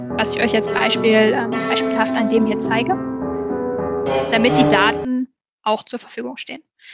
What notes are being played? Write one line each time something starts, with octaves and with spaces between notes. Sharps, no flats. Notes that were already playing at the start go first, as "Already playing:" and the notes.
Already playing: B2
E2
E2
G3 A3
B2
G3
A3 C4
C4
C4
D2
C3
C4
E2
B3
E2
E2 C3
E2
D3
E2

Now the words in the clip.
was ich euch jetzt Beispiel, ähm, beispielhaft an dem hier zeige, damit die Daten auch zur Verfügung stehen.